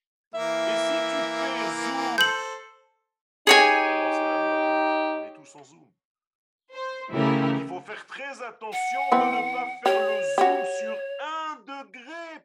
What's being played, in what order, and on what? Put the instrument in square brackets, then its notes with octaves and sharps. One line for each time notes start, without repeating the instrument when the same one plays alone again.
[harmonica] E3 A#3 [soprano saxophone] E5
[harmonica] A4 C5 [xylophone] G6 F#7
[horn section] D#4 G4 [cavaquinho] G#4 C#5 G#5
[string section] C5
C#3 E3 A3 E4 G4 A#4
[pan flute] F#5
[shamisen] E3 B3 C4
[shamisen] G4 [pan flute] C#5
[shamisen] F#4 G4 [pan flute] C#5